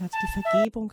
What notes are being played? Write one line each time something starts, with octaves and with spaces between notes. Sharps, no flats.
A5
E5